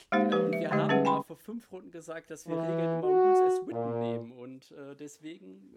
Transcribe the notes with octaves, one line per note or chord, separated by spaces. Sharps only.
G#3 A#3 D#4 G4 C5 F5
F3 G4 B4
E5
D3 G#3 A3 D#4 G4 D#5
G3 C#4 G#4 B4 E5 F#5
G5 G#5 B5 C6
E3
F#4
A#2